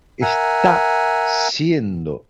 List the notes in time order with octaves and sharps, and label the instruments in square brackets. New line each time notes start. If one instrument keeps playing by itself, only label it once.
[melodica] A#4 E5 F#5 G#5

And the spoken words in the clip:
está siendo